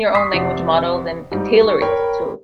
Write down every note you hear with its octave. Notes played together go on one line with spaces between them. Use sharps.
C6 C#6 D#6 B6 C7
F2 C3 D5 F#5
G#2 G3 D#4
C#6
A#4 C#5 G5 B5 C6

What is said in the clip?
your own language models and, and tailor it to,